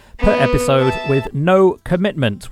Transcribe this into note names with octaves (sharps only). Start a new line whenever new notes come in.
B3
E5 A5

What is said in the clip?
per episode with no commitment.